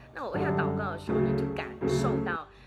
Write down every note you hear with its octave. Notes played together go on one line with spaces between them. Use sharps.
F#2 D3 G3
D2 C#3 F#3 A3
D2 C#3 F#3 A3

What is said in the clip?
那我为他祷告的时候呢，就感受到